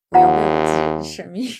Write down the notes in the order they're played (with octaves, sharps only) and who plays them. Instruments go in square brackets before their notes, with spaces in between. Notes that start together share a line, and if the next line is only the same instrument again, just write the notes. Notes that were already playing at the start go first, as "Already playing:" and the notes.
[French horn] D#2 [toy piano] F4 F#5 A#5